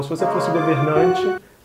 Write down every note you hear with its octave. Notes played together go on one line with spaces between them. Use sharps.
C#3 G#3 A#3
F4 D6
F#4 F#5 F#6